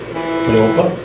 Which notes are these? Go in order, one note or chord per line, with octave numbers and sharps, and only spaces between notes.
E3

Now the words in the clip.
Falei, opa,